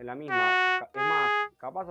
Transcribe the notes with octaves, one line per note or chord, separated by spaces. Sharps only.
F#4
G#4